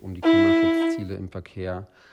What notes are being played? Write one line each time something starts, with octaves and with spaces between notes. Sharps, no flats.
E4